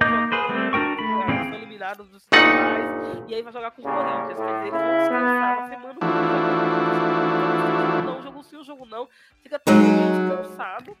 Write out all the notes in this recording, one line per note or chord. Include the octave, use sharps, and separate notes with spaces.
A#3 D#4 D#5 D6 G6
G#4 B4 C5
G3 A3 C4
D4 F#4 A#4 G5 C#6
A3 B5
E3 C4 G#4 F5 G5
G1 A#2 A3 D#4 F#5
A2 C#3 G3 A#3 C#4
A2
C#3 E4
B3
E3 F3 A3 D4 E4 F#4
F#3 G#3 D#4